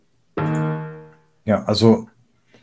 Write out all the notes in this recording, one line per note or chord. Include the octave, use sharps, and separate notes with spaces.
D#2 D#3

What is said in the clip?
Ja, also